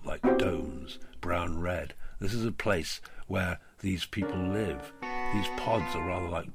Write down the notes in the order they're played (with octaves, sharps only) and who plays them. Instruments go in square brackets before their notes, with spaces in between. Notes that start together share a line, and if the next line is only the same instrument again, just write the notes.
[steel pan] B3 C4 E4 F#4 G4 C5
[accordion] D3 D5 [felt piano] C#4 D4 A#4
[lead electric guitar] B3 [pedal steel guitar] F#4 [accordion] A5
[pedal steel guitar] F4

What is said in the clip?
like domes, brown red. This is a place where these people live. These pods are rather like